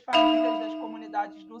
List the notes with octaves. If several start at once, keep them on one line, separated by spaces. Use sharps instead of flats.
D#4 E5 F5 B5